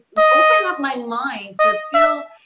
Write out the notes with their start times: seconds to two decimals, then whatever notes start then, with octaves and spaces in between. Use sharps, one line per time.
0.18 D#5
1.59 D#5
1.94 E5